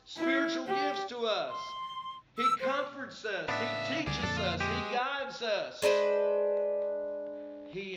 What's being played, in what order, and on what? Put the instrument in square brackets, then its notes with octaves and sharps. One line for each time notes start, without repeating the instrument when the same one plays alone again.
[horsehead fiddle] E4
G4
[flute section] C6
E6
C5
[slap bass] A2 [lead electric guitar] C#3 E5 [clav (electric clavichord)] B3 D4
[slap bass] C#2 D3 G3 [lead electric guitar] G#4 D5
[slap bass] F2 A#2 D3 [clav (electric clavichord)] D4 [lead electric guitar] A4
[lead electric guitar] F4
[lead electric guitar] G#3 [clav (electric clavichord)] G4
[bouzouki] G#3 D4 B4 C5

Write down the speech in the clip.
spiritual gifts to us. He comforts us. He teaches us. He guides us. He